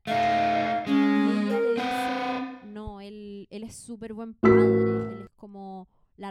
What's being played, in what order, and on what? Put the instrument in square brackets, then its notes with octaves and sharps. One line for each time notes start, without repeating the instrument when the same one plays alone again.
[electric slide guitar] A3 D#4 [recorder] F5
[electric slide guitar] G#3 [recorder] C#4
[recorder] A#4
[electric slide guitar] C4 B4 [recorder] F#5
[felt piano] A1 F#4 A#4 E6 B6